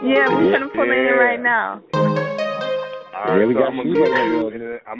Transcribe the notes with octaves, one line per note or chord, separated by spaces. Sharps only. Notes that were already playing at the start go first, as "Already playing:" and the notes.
Already playing: G#4
G#4
A#4
D#3 G#3 C5
C#5
D#5
C5
A#4
A#4
C5
A#4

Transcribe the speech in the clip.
Yeah, we're gonna pull in Yeah. right now. All right, Yeah, we so got I'm gonna Sheba in mute you, and then I'm